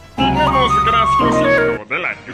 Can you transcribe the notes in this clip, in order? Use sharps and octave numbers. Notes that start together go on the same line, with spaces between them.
C#2 C3 F#3 G#5
A#5
D#6
C#6
D#6
D#6
C#6
C3 F3 A#3 D#4 C6
D#5
C#5
A#4